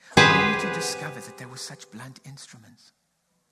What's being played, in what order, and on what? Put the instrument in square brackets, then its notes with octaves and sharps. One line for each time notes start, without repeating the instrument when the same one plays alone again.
[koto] G4 G#4 B4 C5 F#5